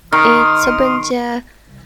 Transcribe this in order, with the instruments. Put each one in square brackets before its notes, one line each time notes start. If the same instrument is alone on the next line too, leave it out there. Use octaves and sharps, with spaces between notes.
[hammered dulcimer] D#3 [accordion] C6 D#6 F6